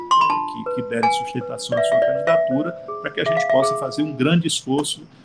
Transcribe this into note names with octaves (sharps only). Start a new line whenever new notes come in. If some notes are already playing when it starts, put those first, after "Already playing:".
Already playing: F4
C6
B5
D4 A5
B4
B4 G#5
B4
D5
B4 E5
E5
D5
B4
E5
C5
G#4
G#4 E5
F5
E5
G#4
D4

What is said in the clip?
é, que, que derem sustentação à sua candidatura, para que a gente possa fazer um grande esforço